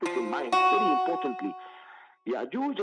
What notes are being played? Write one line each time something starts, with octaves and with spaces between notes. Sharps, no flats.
F3
F#4